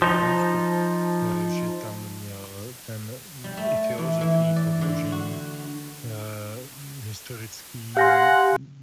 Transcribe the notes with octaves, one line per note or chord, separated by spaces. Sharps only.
F3 D#4
G3
A3
E3
E3
D5
D3
F#4
G4 F5 F#5 G#5 C6 A#6